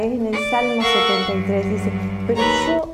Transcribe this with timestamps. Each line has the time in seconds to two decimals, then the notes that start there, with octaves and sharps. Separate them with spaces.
0.31 D5
0.80 A4 A#4 F5 F#5 C#6 E6
1.26 G2 F#3
2.35 D#2 B4 C#5 A#5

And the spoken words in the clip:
es en el Salmo 73, dice, pero yo